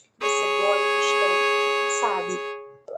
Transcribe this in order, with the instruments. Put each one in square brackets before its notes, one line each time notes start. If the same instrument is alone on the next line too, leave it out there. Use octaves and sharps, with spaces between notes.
[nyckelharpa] G#4 C#5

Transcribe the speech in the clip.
o que você gosta, sabe?